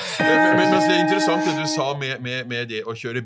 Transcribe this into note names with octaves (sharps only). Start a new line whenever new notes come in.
D#4 G#5